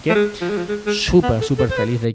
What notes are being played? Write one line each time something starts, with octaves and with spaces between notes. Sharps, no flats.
A3
G#3
F3
G#3
F3
G#3
G#3
B3
A4
A4
C5
B4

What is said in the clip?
que súper, súper feliz de